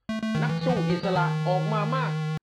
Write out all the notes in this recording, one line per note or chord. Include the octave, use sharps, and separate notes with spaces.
A3
A3
D#3
E3
E3
F3
E3
F3
F3
D#3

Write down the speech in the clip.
นักสู้อิสระออกมามาก